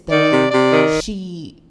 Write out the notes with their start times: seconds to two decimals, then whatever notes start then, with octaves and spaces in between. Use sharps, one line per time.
0.11 D#3 D5
0.30 C3
0.51 C3 D5
0.71 D#3